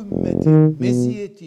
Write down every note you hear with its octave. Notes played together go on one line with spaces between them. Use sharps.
F1
D#3
B2